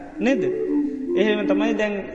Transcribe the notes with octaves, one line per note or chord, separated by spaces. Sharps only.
D#4
F#4
A4
D4
C4
F4
F4
D4